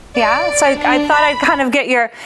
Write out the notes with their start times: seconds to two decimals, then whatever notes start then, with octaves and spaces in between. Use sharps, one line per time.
0.15 D5
0.78 D4
1.12 B5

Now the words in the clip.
Yeah, so I, I, thought I'd kind of get your